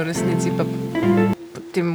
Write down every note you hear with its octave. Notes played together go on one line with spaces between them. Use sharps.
C2 C3 F3 A3
E4
A2 G3 F4
A4